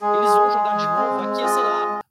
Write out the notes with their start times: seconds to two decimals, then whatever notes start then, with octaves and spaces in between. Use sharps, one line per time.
0.01 G#3 G#4
0.24 G#3
0.48 G#3
0.72 G#3
0.97 C4
1.20 G#3
1.43 F4 D#5
1.68 G#3